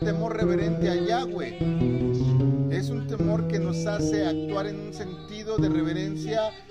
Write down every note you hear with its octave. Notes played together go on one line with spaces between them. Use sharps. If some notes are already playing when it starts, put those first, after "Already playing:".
E3
F3
E3
F3
E3
B2
B2
C3
C#3
E3
D#3
D#3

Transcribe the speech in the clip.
temor reverente a Yahweh. Es un temor que nos hace actuar en un sentido de reverencia,